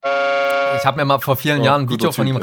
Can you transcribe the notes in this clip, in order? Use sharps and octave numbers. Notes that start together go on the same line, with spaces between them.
C#5 F5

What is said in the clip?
Ich habe mir mal vor vielen oh, Jahren ein Video typ, von ihm ja.